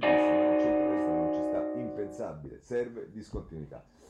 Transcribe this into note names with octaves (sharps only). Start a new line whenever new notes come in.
D#4 F#4 G#4 C5 D5